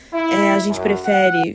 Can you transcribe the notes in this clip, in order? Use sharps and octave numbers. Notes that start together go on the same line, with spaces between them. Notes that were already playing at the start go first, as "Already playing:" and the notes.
E4
F#2
F#5